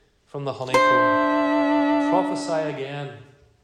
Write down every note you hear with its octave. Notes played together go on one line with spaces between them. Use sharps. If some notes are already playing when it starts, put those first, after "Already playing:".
D4 C5 E5